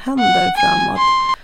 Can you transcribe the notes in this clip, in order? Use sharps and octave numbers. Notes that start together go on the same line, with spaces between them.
F#5
G#5
C6